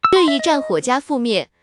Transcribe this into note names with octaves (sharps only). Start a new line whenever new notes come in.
E6
C6
E5
D#5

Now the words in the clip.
这一战，火家覆灭。